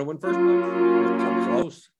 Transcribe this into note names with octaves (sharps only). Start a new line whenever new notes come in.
F#3 A#3 C#4 F4
F4
F4